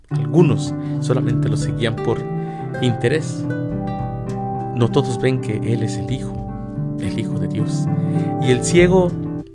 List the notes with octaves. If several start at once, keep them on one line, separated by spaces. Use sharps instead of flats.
D3 F#4
D3 C4
D3 D4
B2 D4
A3 E4
B2
E4
F#4
A3 G4
F#4
E3 F#4
G4
F#4
E3 G4
F#4
C3 G4
F#4
G4
E3 F#4
B2 D4
B2
G3
B2
G3 C4
B2
G3
B2
C4
A2 D4
G3
A2
G3
A3 D4
D3
F#3
D3
E3 C4
A2 D4
F#4
E3 G4
E3 A4
B2 F#4
B2 D4
B2 C4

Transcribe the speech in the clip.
algunos solamente lo seguían por interés. No todos ven que Él es el Hijo, el Hijo de Dios. Y el ciego